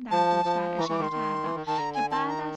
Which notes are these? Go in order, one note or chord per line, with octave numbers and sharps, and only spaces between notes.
F3 A5
F3
E3 A#5
C#6
E3
D6
D#3
C6
D#3
E3
D#3
D#3 A5
D3 A#5
G#5
D#3 A5
A#5